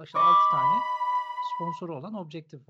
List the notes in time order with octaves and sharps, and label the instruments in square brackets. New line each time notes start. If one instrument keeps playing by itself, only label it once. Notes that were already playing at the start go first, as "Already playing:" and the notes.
[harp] D#5 C#6 D6 [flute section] B5